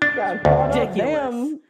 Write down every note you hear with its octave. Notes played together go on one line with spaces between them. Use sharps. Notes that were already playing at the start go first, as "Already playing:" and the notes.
D4
D2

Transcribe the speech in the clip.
Got caught up. Damn.